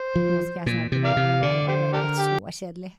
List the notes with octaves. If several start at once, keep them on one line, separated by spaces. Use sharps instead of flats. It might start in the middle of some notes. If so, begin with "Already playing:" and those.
Already playing: C5
F3
A#2
C3
A#4 D5 F5
C3
D3 D5
G4 C5
D4 G4 A#4
G4